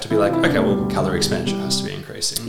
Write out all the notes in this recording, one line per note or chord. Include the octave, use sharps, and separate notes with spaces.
E3 E4
F4
C3
E4
C2 D4
A3
B2
G3
D2
D3
E2
B2
E3 G3
C3